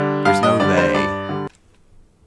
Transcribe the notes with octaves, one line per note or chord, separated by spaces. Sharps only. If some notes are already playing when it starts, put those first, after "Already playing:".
Already playing: D3 G3 D4
G2 F5
D#5
D3 G3 D4 D5
C5
G2 D5
D3 G3